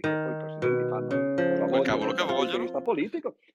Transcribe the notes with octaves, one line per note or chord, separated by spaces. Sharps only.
D#3
B2
C#3
F3
C4
F4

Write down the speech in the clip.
e poi i presidenti fanno cosa vogliono dal punto di vista politico,